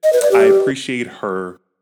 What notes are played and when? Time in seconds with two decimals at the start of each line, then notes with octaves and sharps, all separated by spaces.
0.04 D#5
0.13 B4
0.22 D5
0.31 G4